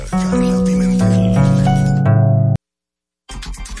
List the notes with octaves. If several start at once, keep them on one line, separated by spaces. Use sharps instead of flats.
F#3
B3
A2
C#3
F#5
A2